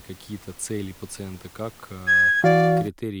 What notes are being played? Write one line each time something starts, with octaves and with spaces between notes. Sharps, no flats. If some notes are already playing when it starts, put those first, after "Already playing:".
G#6
E3 F#4 D5 F5